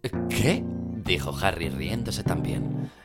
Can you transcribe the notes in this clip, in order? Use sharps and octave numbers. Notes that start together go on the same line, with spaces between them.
F2 A#2
C#2
C2
B2 D3 F#3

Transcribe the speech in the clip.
¿Qué? dijo Harry riéndose también.